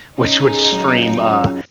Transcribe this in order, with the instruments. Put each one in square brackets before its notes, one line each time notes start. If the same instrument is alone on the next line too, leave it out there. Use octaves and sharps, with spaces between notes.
[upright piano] C#4 [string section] D#4
[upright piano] G#4
F#3
F4
C#4